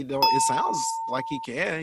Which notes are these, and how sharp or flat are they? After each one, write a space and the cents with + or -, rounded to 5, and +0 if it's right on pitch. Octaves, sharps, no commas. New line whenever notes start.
A5 +45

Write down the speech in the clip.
It, don't, it sounds like he can.